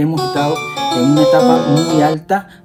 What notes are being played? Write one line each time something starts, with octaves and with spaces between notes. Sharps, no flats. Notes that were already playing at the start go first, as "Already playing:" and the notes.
F#4
D3
D6
C#4
E4
C4
B3
E2
E4
F3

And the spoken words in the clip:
hemos estado en una etapa muy alta